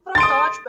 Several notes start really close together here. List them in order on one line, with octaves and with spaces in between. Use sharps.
A6 C6 D7 D#6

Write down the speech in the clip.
protótipo,